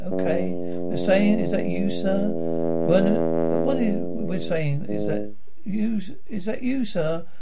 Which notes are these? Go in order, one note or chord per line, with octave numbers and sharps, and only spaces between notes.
F#2
F2
E2
F2
E2
G#2